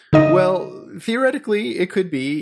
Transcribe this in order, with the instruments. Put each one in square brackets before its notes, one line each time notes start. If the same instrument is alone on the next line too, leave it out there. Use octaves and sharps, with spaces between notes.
[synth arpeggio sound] D3 D#4 D#5